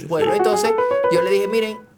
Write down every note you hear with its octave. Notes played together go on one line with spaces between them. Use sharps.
A4
G#4
F#4
G#4
A4
B4
C#5
B4
B4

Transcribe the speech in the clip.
sí, Bueno, sí. entonces yo le dije, miren,